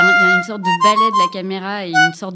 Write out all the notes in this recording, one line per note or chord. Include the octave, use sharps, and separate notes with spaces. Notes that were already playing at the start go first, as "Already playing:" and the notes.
Already playing: F5
A#5
C6
C#6
C6
F#5